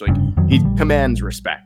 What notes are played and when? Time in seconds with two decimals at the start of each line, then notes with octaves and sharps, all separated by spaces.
0.07 F1 G2 C#3
0.37 F2 D#3 F#3
0.51 G#2 D3 F3 A3
0.64 A#1 G3